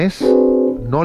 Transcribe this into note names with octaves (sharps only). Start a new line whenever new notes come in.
C4 D4 F#4 G#4 B4 C5